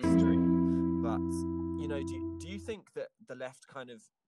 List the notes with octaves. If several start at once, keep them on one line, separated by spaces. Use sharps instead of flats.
F2 E4